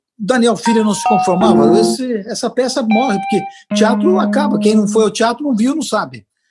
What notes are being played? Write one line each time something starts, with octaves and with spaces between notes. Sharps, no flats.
A#5
F#5
F3 A3 A#3 F4
G5
G#3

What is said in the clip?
Daniel Filho não se conformava, esse, essa peça morre, porque teatro acaba, quem não foi ao teatro não viu, não sabe.